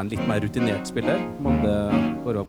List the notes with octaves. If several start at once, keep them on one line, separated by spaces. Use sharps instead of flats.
D#2 D#3 F#3 C4
F#3 C4 D#4 F#4
F3 A#3 D#4 G#4
D#2 C#3 G#3
D#2 D#3 F#3 A#3 C#4